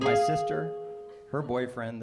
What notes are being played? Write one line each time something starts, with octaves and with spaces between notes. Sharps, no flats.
G#4 F5